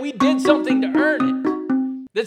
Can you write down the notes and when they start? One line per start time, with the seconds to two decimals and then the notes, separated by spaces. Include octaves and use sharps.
0.20 C4 C#6
0.45 D#4 F#4
0.70 C4
0.95 D#4 F#4
1.20 C4 D#6
1.45 D#4 F#4
1.70 C4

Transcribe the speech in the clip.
we did something to earn it that